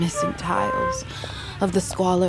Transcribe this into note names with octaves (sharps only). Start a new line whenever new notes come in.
D5
C5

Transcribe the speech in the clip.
missing tiles, of the squalor